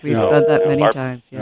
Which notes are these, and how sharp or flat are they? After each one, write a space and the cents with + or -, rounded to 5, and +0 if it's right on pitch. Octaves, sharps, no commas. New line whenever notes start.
A#4 -5 E5 +0